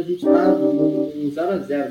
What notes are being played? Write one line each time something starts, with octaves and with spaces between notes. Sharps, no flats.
C#4 D#4 G4 D5